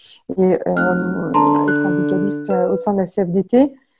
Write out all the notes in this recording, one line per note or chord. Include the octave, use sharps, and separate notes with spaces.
F1 F6 F#6
D3 A5 A#5 C6
F#6
B4